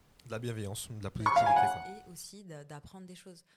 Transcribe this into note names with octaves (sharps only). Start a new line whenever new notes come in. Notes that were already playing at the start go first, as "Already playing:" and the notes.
C#6
F5
G#5
F#5